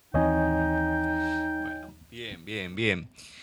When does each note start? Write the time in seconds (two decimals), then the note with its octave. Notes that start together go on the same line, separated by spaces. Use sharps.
0.14 D#2 E3 C4 D#4 C#5 D#5 G5 G#5